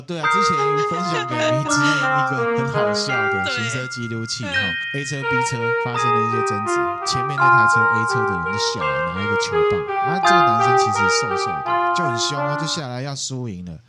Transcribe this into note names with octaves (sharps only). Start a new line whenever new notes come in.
A#4 A#5 D#6 G6 C7
G#4
F4
D#4
D4 A#5 D6 F6
C4
A#3
G#3
G4 F6 C7 F7
G6 A#6 D#7 G7
A#4
A#4
G#4 A#5 D#6 A#6 D#7
G4
F4
G4
F4 G#5 C6 F6
A#4
G4
A#4
C5 A#5 D6 G6 C7 F7
A#4
G#4
G4
F4 G#5 D#6 G6
G4
A#4
G4
F4 G#5 C6 F6
F4
D4